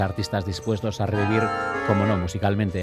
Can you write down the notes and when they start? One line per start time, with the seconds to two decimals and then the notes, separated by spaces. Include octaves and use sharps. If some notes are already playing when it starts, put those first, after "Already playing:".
1.13 C#3 B3 E4 G#5 A#5 G6
1.30 G#2 A#3 C4 A4 F6
1.73 C#4 G#4 A4 C#5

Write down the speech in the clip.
artistas dispuestos a revivir, como no, musicalmente,